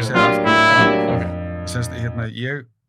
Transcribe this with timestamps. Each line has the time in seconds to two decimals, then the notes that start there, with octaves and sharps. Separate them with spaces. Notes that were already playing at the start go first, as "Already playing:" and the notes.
Already playing: A2
0.14 F#3 A#3 D4 F4 G4
0.46 A2 E4
0.77 F#3 A#3 D4 G4
1.09 F2